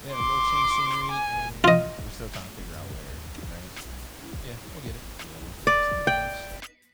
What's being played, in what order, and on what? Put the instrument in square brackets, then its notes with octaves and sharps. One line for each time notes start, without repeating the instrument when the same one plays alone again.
[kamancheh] C6 D6
G#5
[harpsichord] F4 D#5
[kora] D5
G5